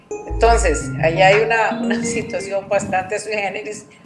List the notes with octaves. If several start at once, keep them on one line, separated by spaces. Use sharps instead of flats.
G#4
A1
F6
C3
D#3
A#5
F#5
E5
A#3
A#4
C7
G4